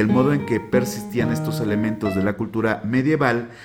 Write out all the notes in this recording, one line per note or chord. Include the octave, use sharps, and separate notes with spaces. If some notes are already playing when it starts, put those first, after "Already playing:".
G#3
A#4
G#3
D#3
D#4
E5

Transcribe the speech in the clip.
el modo en que persistían estos elementos de la cultura medieval